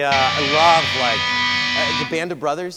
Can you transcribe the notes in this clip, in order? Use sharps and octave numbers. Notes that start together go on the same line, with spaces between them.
B3 D5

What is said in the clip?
uh, I love like uh, the Band of Brothers